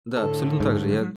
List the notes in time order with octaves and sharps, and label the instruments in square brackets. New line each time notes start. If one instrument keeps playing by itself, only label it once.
[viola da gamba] A2 D3 [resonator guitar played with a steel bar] A4
[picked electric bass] G#2